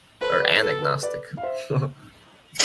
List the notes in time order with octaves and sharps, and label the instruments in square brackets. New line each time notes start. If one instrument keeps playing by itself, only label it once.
[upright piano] A4 C5 [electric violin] B4
[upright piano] B4 D5
[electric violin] A4 [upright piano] B4
[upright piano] A4
B4
B4 D5
F5
C5 E5